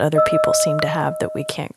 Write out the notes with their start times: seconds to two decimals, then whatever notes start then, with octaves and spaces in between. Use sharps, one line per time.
0.16 D#5 E6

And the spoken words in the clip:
other people seem to have that we can't